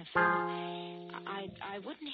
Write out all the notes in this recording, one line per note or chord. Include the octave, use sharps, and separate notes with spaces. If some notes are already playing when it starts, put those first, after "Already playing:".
F3 F4 G#4